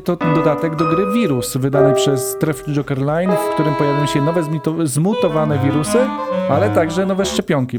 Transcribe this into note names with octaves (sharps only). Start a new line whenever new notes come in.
B3 D4 B4 E5
B4 D#6
G4 D#5 E5
E4 G#4 D#5
B4
A3
G#2
B3
G#3
D4
C5
F#3
G#2
G3
F#4
D2